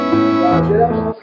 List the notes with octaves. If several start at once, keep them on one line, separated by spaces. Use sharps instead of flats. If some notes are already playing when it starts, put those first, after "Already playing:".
Already playing: G#2 B3 C#4 E4
A2
E2
A3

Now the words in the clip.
و دلم می‌خواست